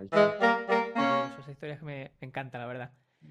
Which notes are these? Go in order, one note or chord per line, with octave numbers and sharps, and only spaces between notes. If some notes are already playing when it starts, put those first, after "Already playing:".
E3 G#3
G3 A#3
G3 A#3
A#3 C#4